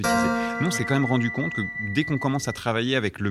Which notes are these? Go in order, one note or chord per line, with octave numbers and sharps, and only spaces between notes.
A#3 C5 B6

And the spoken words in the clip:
utilisé. Nous on s'est quand même rendu compte que dès qu'on commence à travailler avec le